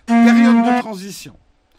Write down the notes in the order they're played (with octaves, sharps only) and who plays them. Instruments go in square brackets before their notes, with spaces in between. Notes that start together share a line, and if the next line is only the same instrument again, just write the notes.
[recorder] A#3
B3